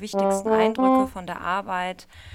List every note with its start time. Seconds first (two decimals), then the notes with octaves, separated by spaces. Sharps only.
0.14 G3
0.45 A3
0.78 C4